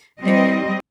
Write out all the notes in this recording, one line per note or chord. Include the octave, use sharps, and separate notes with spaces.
G3 C4 D#5